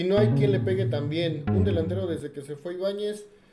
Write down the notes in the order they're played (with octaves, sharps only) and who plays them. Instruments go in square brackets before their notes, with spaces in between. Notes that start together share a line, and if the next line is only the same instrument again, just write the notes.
[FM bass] A#2
C#3
A#2
G#2
A#2
D#3
C#3
G#2
F#2
G#2